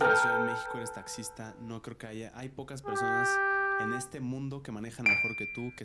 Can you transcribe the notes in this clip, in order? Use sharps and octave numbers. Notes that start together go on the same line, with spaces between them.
A4 B4 G5 A#5 F6 G6
G4
D7